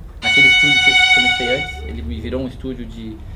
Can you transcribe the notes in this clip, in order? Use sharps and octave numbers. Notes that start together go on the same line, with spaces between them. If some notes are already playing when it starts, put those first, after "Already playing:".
F#5